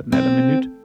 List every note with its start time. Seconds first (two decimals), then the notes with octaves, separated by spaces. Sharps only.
0.12 C4